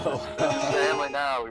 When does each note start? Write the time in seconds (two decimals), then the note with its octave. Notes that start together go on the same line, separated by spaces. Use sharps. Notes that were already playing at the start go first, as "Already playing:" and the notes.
Already playing: A2 F3 G#3 D#4
0.38 C#4 D#4
0.50 C#4 D#4
0.60 D4 E4
0.71 G4 A4
0.82 G#4 A#4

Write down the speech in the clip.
This is, this is family now.